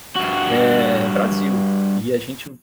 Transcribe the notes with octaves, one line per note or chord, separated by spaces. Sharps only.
G2 F#4